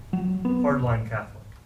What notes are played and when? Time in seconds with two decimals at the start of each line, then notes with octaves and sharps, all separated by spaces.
0.13 F#3
0.45 B3